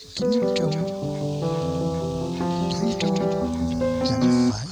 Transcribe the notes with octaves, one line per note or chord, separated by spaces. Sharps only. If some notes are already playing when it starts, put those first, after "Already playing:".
B3
G3
G3
G3
D3
D3
E3
F2
E3
C3
F3
F3
G3
G3
E3
G3
E2
E2
C5
C4
B2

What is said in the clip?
chính trâu? Thấy trâu chẳng phải